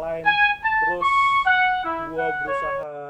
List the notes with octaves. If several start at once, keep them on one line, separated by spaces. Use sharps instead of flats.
G#5
A5
C#6
F#5
E4
F#5
C#5